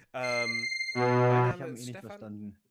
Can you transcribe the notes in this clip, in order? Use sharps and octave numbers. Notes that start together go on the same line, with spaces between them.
C7
B2